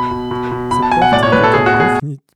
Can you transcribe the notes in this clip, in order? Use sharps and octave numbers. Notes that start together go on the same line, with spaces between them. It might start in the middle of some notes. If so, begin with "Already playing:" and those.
Already playing: B2 B5
B2
B2
B2
B2 B5
A5
B2 G#5
F#5
A2 D5
C#5
A2 B4
A4
B2 G#4
F#4
B2
G#4